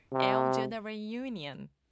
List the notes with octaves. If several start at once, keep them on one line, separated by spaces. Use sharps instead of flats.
C3